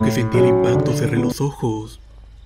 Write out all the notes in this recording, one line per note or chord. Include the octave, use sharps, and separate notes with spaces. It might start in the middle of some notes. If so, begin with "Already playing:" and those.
Already playing: A2
F#3 C#4
D3
B3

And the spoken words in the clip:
que sentí el impacto cerré los ojos.